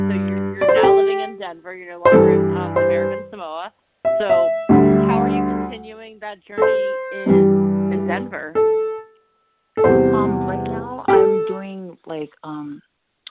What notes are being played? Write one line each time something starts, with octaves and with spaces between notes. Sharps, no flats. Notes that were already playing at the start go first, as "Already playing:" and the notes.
Already playing: G2 G3
D5
C5
A4
G4
C5
G2 E3 G3 A4
C5
E5
E5
D2 D3 G3
A4
C5
G2 E3 G3
A4
A4
E2 C3 G3 C5
G4
A4